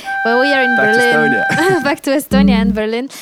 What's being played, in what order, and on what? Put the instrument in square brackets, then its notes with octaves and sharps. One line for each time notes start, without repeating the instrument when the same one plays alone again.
[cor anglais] G5
[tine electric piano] A#1 G3